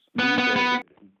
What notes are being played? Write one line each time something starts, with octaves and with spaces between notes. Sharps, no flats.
B3
B3
B3